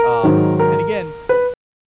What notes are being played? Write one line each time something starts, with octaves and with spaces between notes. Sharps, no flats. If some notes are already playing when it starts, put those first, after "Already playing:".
Already playing: A#4
G#2 D#3 F#3
A#4
B4